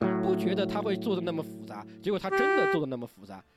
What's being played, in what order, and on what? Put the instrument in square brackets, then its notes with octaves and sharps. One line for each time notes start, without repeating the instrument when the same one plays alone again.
[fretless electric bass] A2 F#3
[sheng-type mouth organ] G4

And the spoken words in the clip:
不觉得他会做的那么复杂，结果他真的做的那么复杂。